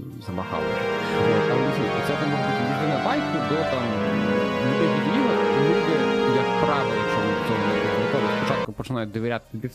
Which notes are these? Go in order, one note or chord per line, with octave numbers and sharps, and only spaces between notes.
A2 E3 G3 A#3 A#4 C5
G#2 D#3 G3 A#3 G#4 A#4
G4 A4
F#2 C#3 F#3 C#5 D#5
F5 G5
G2 E3 G#3 F5 G5
F5 G5
G2 D3 F3 E5 F#5
E5 F#5
F#2 D3 G3 D5 E5
C5 D5
A#2 F3 G#3 B4 C#5
B2 G#3
A#4 C5
G2 E3 G3 A#3 G#4 A#4
G4 A4
E2 C3 F3 G#3 G#4 A#4
A#2 F#3 A#3
A#4 C5
D#2 D3 F3
G#2 E3 G3 A#3 B4 C#5
G#4 A#4
A#2 F3 G#3 A4 B4
A#4 C5
F2 C3 C5 D5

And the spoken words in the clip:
замахало вже. От, але не суть. Це там може бути від'їзди на байку до там любих відеоігор. Люди, як правило, якщо вони до цього не були знайомі, спочатку починають довіряти тобі в